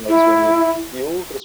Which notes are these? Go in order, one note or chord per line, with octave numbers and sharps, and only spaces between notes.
E4